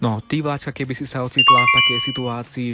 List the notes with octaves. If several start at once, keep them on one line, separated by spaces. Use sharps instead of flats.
F7
C#6
C7
D7
F#7